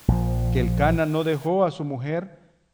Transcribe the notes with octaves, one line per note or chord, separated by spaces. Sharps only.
A#1 F3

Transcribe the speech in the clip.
Que Elcana no dejó a su mujer